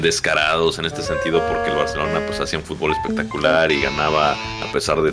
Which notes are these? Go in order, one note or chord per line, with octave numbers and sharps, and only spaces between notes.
D3
C5 C#5
A#3 C#5
G#3
A5
A3
C6
C4
A2 A4